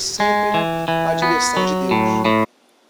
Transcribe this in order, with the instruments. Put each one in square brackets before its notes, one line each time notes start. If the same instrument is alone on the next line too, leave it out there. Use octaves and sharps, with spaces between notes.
[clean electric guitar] G#3
E3
E3
B3
F#3
A2
A2